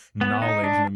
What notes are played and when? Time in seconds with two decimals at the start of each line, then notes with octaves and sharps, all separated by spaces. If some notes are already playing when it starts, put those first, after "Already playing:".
0.21 B3
0.42 D#4
0.64 D4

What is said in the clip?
knowledge, and I'm